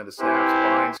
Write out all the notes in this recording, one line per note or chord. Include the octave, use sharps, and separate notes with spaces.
C4 E4 G4 B4 C5 G#5